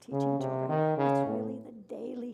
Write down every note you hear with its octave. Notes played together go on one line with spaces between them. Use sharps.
C#3
C3
D#3
C#3
A2